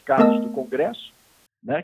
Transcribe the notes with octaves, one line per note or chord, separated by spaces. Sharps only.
A3 B3 A#4 D#5 A5 E6